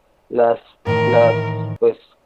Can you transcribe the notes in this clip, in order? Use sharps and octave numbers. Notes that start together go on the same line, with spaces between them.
A2 D#3 E3 A#4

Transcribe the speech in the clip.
las, las, pues,